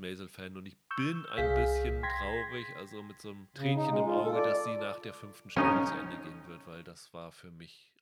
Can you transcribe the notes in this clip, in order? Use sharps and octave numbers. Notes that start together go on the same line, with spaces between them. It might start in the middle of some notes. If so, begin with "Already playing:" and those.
C#6 E6 G6
C2 G#4 F5 B6
G5 C6 G#6 A#6 B6
C#3
D#4
G#3
F4
A4
D5
C#4 D#4